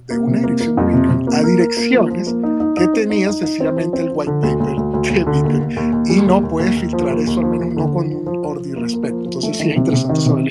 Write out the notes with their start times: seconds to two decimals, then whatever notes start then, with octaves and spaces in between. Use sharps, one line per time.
0.10 A#3
0.27 C3
0.44 A#3
0.61 A#3
0.77 F2
0.94 C3
1.10 C3
1.27 A#3
1.44 A#4
1.61 A#4
1.77 A#3
1.94 F3
2.10 F3
2.27 A#3
2.43 D#4
2.60 D#4
2.77 D#4
2.93 C4
3.10 D#4
3.27 D#4
3.43 D#4
3.60 C4
3.77 F3
3.93 C4
4.10 F3
4.27 D3
4.43 D2
4.60 D2
4.77 D2
4.94 D2
5.10 D2
5.27 D3
5.44 D#2
5.60 D#2
5.76 D#2
5.93 D#2
6.10 G3
6.26 D#2
6.43 D#2
6.60 D#2
6.76 D#2
6.93 F3
7.10 D#2
7.27 D#2
7.43 F3
7.59 D#2
7.77 D3
7.93 F3
8.10 F3
8.26 F3
8.43 F4
8.60 F3
8.76 A#3
8.93 A#4
9.09 F3
9.26 F3
9.43 A3
9.60 D#3
9.76 C3
9.93 C3
10.09 D#3
10.26 C3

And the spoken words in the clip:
de una dirección de Bitcoin a direcciones que tenían sencillamente el white paper de Bitcoin y no puede filtrar eso, al menos no con un order respect. Entonces sí es interesante saber la